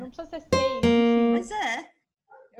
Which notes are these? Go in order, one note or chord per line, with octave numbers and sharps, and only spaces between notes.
C5
A#3